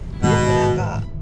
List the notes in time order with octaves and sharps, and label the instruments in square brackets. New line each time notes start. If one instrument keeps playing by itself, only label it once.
[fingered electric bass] A1 G#2 D#3 G#3 [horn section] B2